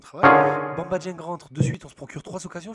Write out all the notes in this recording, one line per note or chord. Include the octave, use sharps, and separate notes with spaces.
D3 C#4 D#4 F4 G#4 A#4